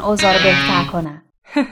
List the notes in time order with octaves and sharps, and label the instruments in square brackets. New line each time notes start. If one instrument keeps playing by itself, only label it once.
[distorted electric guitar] D#4
E3
C#3